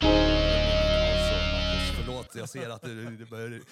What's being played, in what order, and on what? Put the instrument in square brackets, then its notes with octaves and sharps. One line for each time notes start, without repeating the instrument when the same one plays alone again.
[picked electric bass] D1 [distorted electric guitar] F#3 C#4 [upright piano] D#4 G#4 C5 [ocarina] D#5